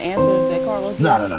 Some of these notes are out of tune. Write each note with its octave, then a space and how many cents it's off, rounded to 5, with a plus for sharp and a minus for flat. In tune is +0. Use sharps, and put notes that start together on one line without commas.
E3 -35 C4 +0 C5 +0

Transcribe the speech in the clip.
answers that Carlos? No, gave? no, no,